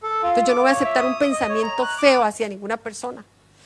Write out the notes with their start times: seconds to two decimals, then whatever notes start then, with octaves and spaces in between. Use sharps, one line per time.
0.03 A4
0.23 F4
0.49 D6
0.66 C#5
0.84 E5
0.98 D#6
1.32 D#5
1.49 C#5
1.63 A#5
1.83 F#6
1.98 D6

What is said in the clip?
Entonces yo no voy a aceptar un pensamiento feo hacia ninguna persona.